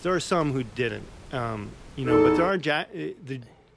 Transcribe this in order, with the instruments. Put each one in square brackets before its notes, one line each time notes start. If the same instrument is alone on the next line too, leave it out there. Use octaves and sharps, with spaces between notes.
[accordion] E2 A4 [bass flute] D#4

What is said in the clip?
There are some who didn't. Um, you know, but there are ja- eh, the